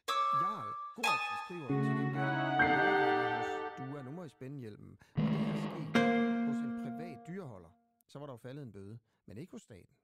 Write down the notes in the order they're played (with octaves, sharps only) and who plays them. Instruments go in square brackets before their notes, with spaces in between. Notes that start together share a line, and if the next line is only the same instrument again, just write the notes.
[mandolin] C#5 D6 E6
G#5 A5 D#6
[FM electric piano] C#3 [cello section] A3 F#4
[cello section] C#4 E4 [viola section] D#4 F#5
[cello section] G4 A4 [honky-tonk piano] G6 C7
[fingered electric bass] D#3 G#3 A3
[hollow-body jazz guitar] A#3 C5